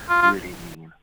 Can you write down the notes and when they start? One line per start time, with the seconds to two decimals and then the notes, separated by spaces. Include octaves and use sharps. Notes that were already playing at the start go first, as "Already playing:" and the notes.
0.09 F4
0.22 F4